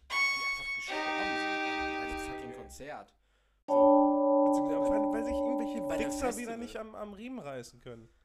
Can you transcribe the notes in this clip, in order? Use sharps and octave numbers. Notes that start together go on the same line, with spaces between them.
C#6
D#4 G4
D4 C#5 D5 G5 A5 B5